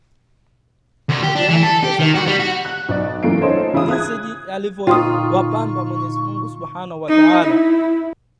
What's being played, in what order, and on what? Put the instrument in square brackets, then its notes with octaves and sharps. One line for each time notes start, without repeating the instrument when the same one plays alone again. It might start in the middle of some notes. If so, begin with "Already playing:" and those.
[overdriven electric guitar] D2
G4
D4
E3
A4
G4
D#3
F#4
G3
F#4
[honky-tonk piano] F#6
B1 D5
F#2 E3 A3 A#3 C7 D7
C#4 D#4 F4 A4 C5 C#5
C#3 E3 E4 F4 G#4 D#6
D#6 F#6 G#6
[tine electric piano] A#2 D3 D#4 [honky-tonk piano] F4 [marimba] G5 C6 D#6 [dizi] C#6
[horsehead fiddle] D#4
E4